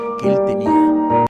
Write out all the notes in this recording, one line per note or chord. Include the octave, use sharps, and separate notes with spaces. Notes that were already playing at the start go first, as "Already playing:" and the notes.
Already playing: A#3 D6
G3
D#4 A#5
A#2 A#5